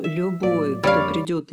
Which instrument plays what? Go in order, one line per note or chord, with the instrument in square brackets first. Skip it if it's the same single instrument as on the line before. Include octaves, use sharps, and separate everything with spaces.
[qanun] E5
[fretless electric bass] A2 F#3 A#3 [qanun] D5
[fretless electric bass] F2 D3 A#3 [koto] G3 F5 [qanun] C#5 D5